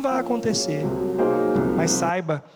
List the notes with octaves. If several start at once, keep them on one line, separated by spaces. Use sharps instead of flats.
F3 A#3 C#4 F4 A#4
F#3 A#3 C#4 G#4
C2 C3 F#3
F#3 A#3 D#4 G#4 C5
C2 C3 F3
F3 C4 F4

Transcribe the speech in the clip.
vai acontecer. Mas saiba